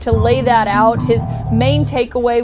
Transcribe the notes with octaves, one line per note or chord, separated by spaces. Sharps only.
E2 G#2
C#3 A3
B3
B2 D3 D#3 F3
D#1 D#2
D1